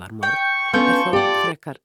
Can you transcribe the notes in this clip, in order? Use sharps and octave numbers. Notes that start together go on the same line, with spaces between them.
G5 C#6
B3 C#4 D4 F4 A4 C#6 G6
G4 D5 F#5